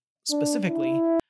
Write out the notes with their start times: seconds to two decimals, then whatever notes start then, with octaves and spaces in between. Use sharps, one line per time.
0.31 D4
0.68 E4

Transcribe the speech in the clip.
specifically